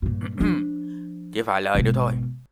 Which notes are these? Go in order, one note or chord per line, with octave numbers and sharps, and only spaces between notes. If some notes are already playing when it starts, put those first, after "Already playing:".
G2 A#2
F3 D4
G#1 B2